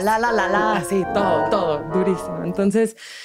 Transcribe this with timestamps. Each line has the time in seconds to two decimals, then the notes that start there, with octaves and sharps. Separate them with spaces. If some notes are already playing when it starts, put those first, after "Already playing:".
0.26 F4 C5 C#5
1.02 F2 G#2 A#3 G5
1.18 A2 D#3 F#3 E4 A#5 F#6
1.63 A#4
1.90 F#4 A4 D#5 B5
2.11 F#2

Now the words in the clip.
La, la, la, la. así, todo, todo, durísimo. Entonces,